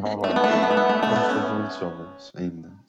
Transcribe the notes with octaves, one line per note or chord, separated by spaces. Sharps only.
A3
B3
A3
B3
A3
B3
A3
A3
B3
C#4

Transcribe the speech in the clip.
Não vale todos muito jovens ainda.